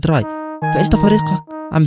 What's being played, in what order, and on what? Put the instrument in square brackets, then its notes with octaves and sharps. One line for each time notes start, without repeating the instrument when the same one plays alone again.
[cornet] D#4
[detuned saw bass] D#3 [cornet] G#5
[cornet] A#5
D#4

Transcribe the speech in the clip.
dry. فأنت فريقك عم